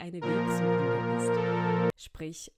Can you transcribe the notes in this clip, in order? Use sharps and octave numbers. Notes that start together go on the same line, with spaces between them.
A#2 F3 A#4
A4